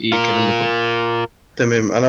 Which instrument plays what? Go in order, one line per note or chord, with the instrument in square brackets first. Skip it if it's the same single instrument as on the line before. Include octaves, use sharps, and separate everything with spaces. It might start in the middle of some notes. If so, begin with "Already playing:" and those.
[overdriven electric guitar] F4 A#4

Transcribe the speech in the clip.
إيه الكلام ده كله. تمام. أنا